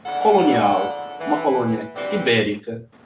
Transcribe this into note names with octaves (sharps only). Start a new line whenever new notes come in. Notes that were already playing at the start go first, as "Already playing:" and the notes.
F2 G#2 D3 A4 F#5
E3
B2 D3 E3 G3 C4